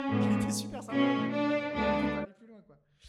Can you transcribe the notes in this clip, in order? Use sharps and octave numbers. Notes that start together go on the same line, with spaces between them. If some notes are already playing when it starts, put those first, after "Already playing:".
Already playing: C#4
A2 G#3 B3
B2 A3 C#4
D4
D2 D3 G#3 B3 D4